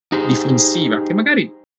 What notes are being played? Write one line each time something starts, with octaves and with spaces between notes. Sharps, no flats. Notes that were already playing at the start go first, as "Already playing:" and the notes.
D#4 G4 G#4 C5